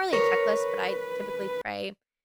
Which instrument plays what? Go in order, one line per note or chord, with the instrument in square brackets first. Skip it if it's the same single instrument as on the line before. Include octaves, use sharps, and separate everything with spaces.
[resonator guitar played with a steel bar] A#4 C#5 [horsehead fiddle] B4